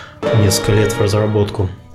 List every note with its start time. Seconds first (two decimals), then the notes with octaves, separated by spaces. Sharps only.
0.23 G#2 E3 C#4 A4 A#4 D5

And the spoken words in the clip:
несколько лет в разработку.